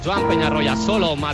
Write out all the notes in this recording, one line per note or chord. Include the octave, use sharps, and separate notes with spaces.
A2 A#4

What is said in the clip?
Joan Peñarroya solo